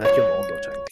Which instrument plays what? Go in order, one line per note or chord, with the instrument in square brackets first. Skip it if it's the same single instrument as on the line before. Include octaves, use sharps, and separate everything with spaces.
[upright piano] C#5